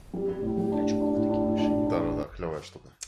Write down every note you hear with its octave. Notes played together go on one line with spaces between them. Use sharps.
G3
G3
A2
G3
D4
A2
D4
A2
D4
A2
D4
A2
D4